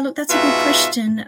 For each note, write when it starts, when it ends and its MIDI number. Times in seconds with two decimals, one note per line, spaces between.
0.28 0.87 44
0.28 0.87 47
0.28 0.87 65
0.28 0.87 66
0.28 0.87 76